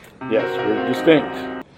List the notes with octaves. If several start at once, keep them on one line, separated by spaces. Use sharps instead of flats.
C3
C4 F#4 A#4
C2 F#4 A#4
C4 F4
F#3 D#4
C2
C3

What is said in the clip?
Yes, we're distinct.